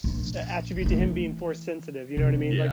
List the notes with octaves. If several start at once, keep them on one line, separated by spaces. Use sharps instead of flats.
A#1
A#1 A3
E3
C3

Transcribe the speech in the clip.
attribute to him being force sensitive. You know what I mean? Yeah.